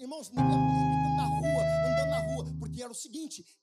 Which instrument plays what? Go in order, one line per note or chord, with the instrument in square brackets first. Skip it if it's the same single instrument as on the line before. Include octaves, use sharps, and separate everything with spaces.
[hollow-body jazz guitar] D#2 C3 [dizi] G#5
[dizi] E5